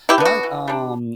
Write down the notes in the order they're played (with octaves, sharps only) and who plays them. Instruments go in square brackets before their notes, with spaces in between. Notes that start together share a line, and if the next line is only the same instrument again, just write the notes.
[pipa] E4 G4
B3 D4
F#4
E3
G3 D4